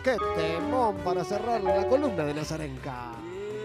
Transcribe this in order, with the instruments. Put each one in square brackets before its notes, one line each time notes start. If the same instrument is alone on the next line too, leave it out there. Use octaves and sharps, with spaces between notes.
[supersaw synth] G#4 D#5 C#6 [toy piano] D#6
[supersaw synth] D4
F#4
[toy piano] D5 F#5 G#5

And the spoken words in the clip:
Qué temón para cerrar la columna de Nazarenka.